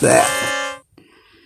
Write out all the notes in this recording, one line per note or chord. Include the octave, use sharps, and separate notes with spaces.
C#4 C5 D5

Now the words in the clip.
that.